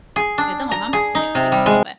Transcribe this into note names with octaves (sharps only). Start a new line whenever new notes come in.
G#4
D4
A#5
G#4
D#4
C3
G3
G#3